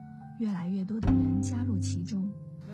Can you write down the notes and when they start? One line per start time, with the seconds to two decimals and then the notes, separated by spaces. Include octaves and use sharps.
1.03 G2 C4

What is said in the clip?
越来越多的人加入其中。